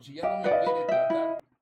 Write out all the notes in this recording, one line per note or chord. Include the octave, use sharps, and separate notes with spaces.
G4 D#5 F5
B4 D5 F#5
D#5 F5
B4
E5 G5
E4